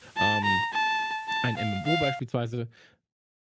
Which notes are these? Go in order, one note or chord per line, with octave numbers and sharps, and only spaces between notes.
A5
A#5
A5
A5
F5
F5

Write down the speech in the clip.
ähm, ein MMO beispielsweise